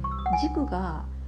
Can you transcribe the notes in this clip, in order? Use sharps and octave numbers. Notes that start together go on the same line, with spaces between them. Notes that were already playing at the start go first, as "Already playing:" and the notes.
C#6
E6
D#6
F#5
G#5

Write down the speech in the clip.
軸が